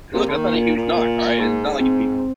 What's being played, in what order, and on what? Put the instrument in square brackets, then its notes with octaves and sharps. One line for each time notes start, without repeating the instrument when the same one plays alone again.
[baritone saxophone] C3 [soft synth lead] A#3
[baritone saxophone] D3
D#3
A#2
A#2
[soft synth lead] A#3
[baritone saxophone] G#2
[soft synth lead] C4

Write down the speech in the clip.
And look, that's not a huge knock, all right? It's not like he,